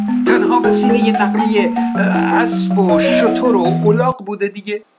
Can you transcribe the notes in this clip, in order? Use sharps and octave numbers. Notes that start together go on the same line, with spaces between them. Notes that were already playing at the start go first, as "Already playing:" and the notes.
Already playing: G#3
B3
E4 F#4
E4
G#3 G#4
G#3
A#4
G#3
F#5
G#3
A#3 G#5
A#3
A#3 F#5
F#3
E4 F#5
E4
F#3
F#3
E4 D#5
C#5
B3 D#5
E5
E4 F#5
B3
E3 F#5
E3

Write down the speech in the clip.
تنها وسیله نقلیه اسب و شتر و الاغ بوده دیگه.